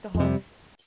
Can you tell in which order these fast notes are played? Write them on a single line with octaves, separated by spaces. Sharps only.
F2 C3 G3